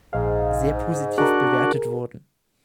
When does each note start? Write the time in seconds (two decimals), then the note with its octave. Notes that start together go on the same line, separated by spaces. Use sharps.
0.13 A#1 G#2 F5
1.18 D4 F#4 G#4 A#4